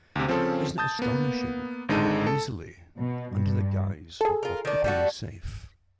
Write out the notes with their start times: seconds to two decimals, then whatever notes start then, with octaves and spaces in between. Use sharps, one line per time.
0.16 D2 C3
0.28 C#3 F3 C4 C#4 A4
0.78 A5 D#6 G6 A6
0.99 A#3 B3
1.89 G#1 D3 G#3 D#4 A4 D#7
2.27 A4
2.98 B2
3.33 G2
4.21 G#4 A4
4.43 F4 A#4
4.65 D#3 D4
4.84 G3 A3 F#4